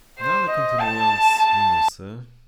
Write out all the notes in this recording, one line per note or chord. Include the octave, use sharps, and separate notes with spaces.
C5
D#5
A5
A5